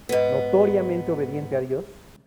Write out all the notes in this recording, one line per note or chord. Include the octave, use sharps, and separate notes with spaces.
G#2 B3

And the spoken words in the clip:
notoriamente obediente a Dios